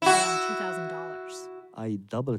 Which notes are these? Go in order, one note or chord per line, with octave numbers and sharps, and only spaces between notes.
E4 F#4